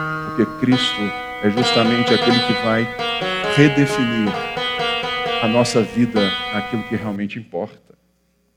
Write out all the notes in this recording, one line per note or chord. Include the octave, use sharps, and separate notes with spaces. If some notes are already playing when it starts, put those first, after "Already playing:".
Already playing: D#3
B3
B3
A#3
B3
B3
A#3
B3
A#3
F#3
G#3
G#3
B3
A#3
B3
A#3
B3
A#3
B3